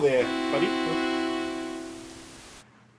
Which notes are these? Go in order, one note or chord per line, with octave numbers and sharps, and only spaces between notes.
C4 E4 F#4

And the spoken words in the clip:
there, buddy.